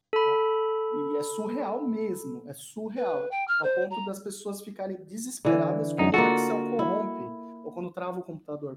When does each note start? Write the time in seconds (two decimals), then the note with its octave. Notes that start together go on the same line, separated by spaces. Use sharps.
0.13 A4 B5
2.97 B4
3.31 G5
3.47 F6
3.63 C5
3.90 A#5
5.45 D3 E3
5.99 F#2 D#4
6.14 A#3 F4 F#4 A4
6.79 E4